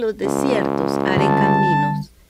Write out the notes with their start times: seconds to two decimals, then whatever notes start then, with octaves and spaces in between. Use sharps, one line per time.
0.23 C#2
1.16 D3 G3 C4 A5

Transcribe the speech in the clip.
los desiertos haré caminos